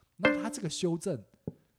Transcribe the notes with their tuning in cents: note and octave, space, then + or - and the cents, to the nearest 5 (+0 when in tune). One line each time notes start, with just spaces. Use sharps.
D4 +0 C5 +0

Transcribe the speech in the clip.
那他这个修正